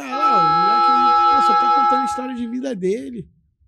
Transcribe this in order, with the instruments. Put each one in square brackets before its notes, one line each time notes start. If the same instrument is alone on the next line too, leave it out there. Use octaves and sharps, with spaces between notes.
[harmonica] G#5 E6